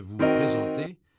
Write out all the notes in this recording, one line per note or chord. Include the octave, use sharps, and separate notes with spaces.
D#3 C4 F#4 A#4 D#5